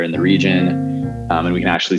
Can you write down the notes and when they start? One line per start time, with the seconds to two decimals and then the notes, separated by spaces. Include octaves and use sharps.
0.14 G2 D3 A#3 C4
0.49 C4
0.58 A#3
1.02 C2 A#2 A#3
1.46 C4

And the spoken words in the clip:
in the region. um, and we can actually